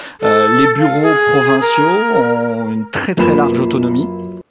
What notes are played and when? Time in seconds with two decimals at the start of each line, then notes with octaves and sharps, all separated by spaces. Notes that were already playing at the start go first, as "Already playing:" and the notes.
0.21 A4
0.80 F5
1.03 G#4
1.61 A#4
3.17 F#2 A#3 F4 B4 B5 E7